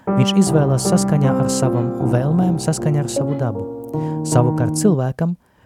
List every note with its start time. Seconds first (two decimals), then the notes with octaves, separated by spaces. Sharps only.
0.07 G3
0.46 C2
0.85 G3
1.24 C4
1.61 A#2
2.00 C2
2.39 C2
2.78 A#2
3.16 C#4
3.55 A#3
3.94 D#3
4.32 D#3